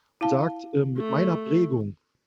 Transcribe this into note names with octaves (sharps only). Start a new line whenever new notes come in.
E4 F5 A5
A3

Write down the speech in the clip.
und sagt, äh, mit meiner Prägung